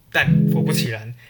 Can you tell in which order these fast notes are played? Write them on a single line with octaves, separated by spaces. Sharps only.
C#3 E3 G#3